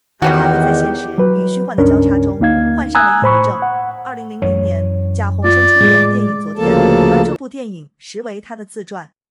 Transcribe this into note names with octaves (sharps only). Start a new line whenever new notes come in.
E2 D#3 G3 C#4 F#4 G4
F#3 B4
C#2 G2 C#4 D4 A#4
D2 A#3 D#4 F5 G#6
G#5 A#5 D#6 E6 F#6 G#6
A2 C5 B5 C#6
F#5
F#2 E3 C#5
F4 D5
A2 G#3
D2 C#3 F3 A#3 A4 A5